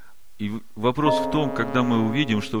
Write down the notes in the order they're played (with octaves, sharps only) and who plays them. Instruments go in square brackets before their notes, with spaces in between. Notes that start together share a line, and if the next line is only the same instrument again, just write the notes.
[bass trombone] C#3 [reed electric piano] C4 A4 [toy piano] D#5 A#5